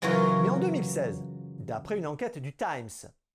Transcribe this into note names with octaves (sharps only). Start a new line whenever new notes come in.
F#2 C#3 E3 F#3 F4 F#4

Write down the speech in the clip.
Mais en 2016, d'après une enquête du Times,